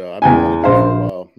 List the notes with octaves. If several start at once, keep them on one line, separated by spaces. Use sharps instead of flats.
E2 G5 G#5
A#1 C5 F5